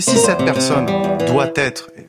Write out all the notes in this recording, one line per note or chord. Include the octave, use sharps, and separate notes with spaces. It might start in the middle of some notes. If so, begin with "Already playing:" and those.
C3 C5
A#4
E2 C5
C3
C3
E2
G3
E2
E3